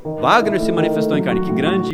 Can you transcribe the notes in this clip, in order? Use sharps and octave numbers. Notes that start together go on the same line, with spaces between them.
D#3
D#3
E4
A3
D#3
A3
F#3
F#4
A2
F#4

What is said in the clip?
Wagner se manifestou em carne. Que grande